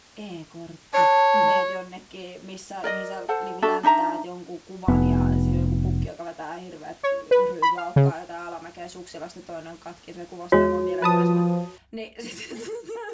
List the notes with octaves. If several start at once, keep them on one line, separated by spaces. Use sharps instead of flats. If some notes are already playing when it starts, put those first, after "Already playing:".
C#5 A5
A#4 D5 D#5
A4 C5 F#5 A5
D4 F#4 A4 E5
D4 D#4 E5 A#5
F1 B3
C#5
B4
B5
F5
C#3
E2 G#3 F#4 C#5
F3 B4 A5 D#6